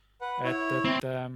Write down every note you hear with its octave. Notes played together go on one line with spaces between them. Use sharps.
B4 F#5
E4 C#5
C4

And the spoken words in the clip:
et, et